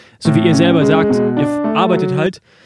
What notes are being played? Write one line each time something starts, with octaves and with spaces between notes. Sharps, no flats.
A2
C#4
G#3
B2
D4
A3
F#3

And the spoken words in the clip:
So wie ihr selber sagt, ihr arbeitet halt.